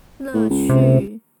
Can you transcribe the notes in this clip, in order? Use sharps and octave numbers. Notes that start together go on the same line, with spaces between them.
A2
C#2
C3